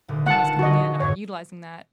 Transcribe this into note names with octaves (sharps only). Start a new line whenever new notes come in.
D#1 D3
F4 F#5 A5
D3 F#4 G#4 D#5
F2 G#2 C#5